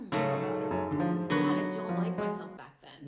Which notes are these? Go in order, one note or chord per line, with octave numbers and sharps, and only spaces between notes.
G#2 C#3 F#3 A3
F#2
D3
F3
D3 F#3 B3 F#4
F3
G#3